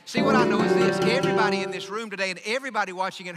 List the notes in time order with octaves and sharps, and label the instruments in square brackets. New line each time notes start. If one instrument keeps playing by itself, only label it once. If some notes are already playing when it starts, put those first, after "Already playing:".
[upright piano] G3 [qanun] D4
[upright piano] A3
G3
[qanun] F#4
[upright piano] F#3 [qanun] G3
[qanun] G3
G3
G3